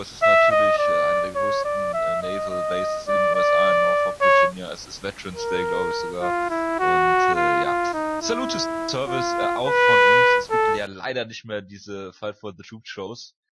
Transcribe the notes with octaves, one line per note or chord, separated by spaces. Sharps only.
E5
D#5
D5
C#5
D5
E5
D#5
D#5
D5
D5
C#5
A#4
F4
E4
F#4
F4
F4
D#4
E4
F4
B4
A4